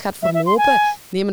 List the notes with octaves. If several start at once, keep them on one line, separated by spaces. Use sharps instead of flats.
E5
E5
C6
G#5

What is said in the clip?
gaat verlopen, nemen